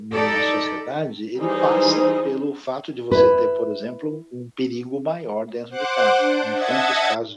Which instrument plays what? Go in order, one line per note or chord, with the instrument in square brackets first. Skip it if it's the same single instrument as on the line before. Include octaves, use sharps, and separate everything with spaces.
[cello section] D#4 G4 A4 D5
[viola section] E3 G3 D#4 G#4 C5
[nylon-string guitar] E4 B4
[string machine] C5 F#5 D6 F#6
D4
D#5 E5 F#5 A5 G#6 A6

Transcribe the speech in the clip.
numa sociedade, ele passa pelo fato de você ter, por exemplo, um perigo maior dentro de casa. Né? Quantos casos